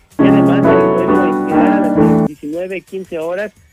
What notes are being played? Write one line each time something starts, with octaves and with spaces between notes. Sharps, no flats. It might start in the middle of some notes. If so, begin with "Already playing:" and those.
C3 F3 G#3 C#4
F#3 B3 E4 A4 C#5
G3 B3 D4 F#4
D#3 G3 A#3 D4
E3 A3 D4 G4